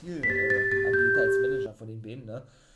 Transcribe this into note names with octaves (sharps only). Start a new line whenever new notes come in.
B6
G4 A6
A6
G4 A6
G6
G4